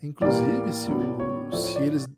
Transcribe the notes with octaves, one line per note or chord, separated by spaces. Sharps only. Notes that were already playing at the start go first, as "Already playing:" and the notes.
A2 E3 G3 A#3 D5
A2 F#3 B3
C#5
A2 F3 A3 D5
C#5
D5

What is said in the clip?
inclusive, se o, se eles,